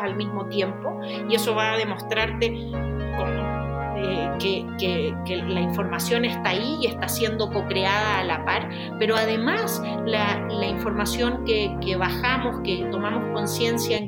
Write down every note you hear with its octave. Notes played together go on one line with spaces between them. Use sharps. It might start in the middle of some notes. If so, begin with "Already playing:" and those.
A#2 G#3 C#5
A#2 G#3
A#2 G#3 G#4
A#2 G#3
C#2 C#3 A#3
C#2 C#3 A#3 C#5
D#5
G#5
C#2 C#3 A#3 F5
C#2 C#3 A#3
F2 F3 A#3 A#5
F5
F2 F3 A#3
F2 F3 A#3 G#5
F2 F3 A#3
F2 C#3 A#3 D#5
F2 C#3 A#3
F2 C#3 A#3 A#4
F2 C#3 A#3
G#2 F3 A#3
F5
G#2 F3 A#3 D#5
C#5
A#4
G#2 F3 A#3 G#4
G#2 F3 A#3
C#2 C#3 F3 A#3 F4
C#2 C#3 F3 A#3
C#2 C#3 F3 A#3
C#2 C#3 F3 A#3
G#2 D#3 G#3 F4
F4
A#4
G#4
G#2 D#3 G#3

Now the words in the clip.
al mismo tiempo y eso va a demostrarte con, eh, que, la información está ahí y está siendo co-creada a la par, pero además la, información que, bajamos, que tomamos conciencia en